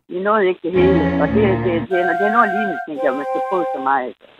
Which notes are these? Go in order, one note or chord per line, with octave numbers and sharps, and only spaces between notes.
E2 F3 C#4
D2 A#2
F5 F#5 F6 G6
C5 G5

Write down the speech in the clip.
Vi nåede ikke det hele, og det, det, det, er, det er noget lignende, tænker jeg, man skal prøve så meget.